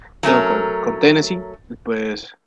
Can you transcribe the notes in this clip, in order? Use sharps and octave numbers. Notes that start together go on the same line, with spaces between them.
F#3 A3 C#4 A#4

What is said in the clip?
tengo con, con Tennessee. Pues,